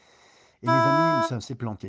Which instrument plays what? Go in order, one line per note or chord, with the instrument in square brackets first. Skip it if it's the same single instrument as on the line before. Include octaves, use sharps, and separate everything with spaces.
[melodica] E4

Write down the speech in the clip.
Et mes amis, ça s'est planté.